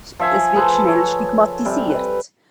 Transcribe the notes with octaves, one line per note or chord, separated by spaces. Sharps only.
F3 E5 G#5
G#4 A4 B4 C5
A4 C#5
C3 G3
B4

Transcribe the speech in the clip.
es wird schnell stigmatisiert.